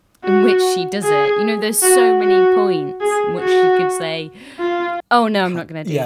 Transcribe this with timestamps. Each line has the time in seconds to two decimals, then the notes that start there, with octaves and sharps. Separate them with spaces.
0.24 F#4
1.03 G#4
1.82 F#4
2.21 F#4
3.01 G#4
3.40 F#4
4.59 F4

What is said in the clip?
in which she does it, you know, there's so many points in which she could say, Oh no, I'm not going to do that.